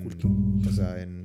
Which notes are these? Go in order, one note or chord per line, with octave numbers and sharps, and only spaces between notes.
A#1 G2 G3 G#3